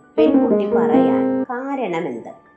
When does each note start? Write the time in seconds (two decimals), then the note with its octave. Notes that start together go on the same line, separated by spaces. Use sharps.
0.18 D#4
0.26 C#4
0.34 C4
0.42 A#3
0.50 G#3
0.72 A#3
0.94 C4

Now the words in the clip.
പെൺകുട്ടി പറയാൻ കാരണമെന്ത്?